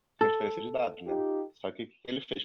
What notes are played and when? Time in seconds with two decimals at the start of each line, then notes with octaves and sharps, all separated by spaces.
0.21 A4
1.07 D#4 F4 G4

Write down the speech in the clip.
transferência de dados, né? Só que o que ele fez?